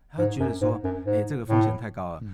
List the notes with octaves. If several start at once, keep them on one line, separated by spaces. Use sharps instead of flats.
G#2
F#2
G#2
F#2
G#2
A2